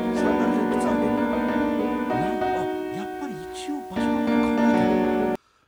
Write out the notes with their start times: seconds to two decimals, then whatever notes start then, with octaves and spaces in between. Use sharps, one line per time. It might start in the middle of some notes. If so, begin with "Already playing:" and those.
Already playing: F#3 A#3 B3 D#4
0.17 D4
0.24 G#3 B3
0.40 F#3 A#3
0.56 G#3
0.71 G#3 B3
0.86 A#3 D4
1.02 G#3 B3
1.17 A#3 D4
1.32 B3 D#4
1.48 A#3 D4
1.79 G#3 B3
2.10 D#4 F#4
2.41 D#4 F#4
3.96 A#3 D4
4.27 A#3 D4
4.58 A#3 D4
4.74 F#3
4.89 G#3
5.04 F#3
5.19 G#3